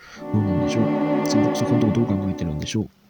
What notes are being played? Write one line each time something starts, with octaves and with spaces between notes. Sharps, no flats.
D#3 A3 C4 D4 F#4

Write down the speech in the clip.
どうなんでしょう。そ、そこのとこどう考えてるんでしょ